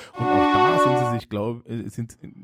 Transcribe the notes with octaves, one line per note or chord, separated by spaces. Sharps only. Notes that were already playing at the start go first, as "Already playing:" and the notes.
D4 F#4